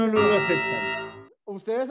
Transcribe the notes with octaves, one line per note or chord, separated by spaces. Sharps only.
A1 G4 E5 A#5 D6 F6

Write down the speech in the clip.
o no lo acepta? aceptan? Ustedes